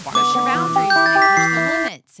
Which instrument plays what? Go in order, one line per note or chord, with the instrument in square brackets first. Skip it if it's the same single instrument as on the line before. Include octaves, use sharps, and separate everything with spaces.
[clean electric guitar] B3 [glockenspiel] D6
[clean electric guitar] B3
E3
G4
[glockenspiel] G6
[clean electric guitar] E4
[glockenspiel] A6
[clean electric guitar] G4
[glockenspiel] B6
[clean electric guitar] E3 [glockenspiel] C7
[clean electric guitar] E4